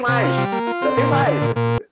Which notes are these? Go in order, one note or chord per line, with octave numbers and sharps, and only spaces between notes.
C3
F4
G3
A#3
F4
C4
A#2
D3
D3
A#2
A#2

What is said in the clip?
mais. Ainda tem mais.